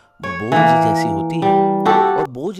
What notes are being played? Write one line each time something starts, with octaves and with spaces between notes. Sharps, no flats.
C#5
E3 A#3
G3
F#4 G4 A4